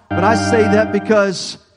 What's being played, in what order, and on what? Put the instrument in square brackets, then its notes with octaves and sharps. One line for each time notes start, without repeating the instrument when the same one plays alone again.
[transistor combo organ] G2 D#4 F5 G5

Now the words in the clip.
but I say that because